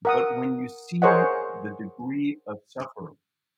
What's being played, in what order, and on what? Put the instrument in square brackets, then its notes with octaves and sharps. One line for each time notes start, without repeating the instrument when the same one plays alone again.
[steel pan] A#4 F#5 D#6
G#4 A#4 C5 C#5 D#5 F#5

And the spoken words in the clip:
But when you see the degree of suffering